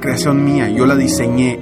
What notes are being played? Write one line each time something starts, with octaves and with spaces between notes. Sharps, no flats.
G#2 F3 D#5
F4
D#4
F2 C#3 F3 C#4
C#4
D#4
C#5
A#4
A#4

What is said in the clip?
creación mía, yo la diseñé,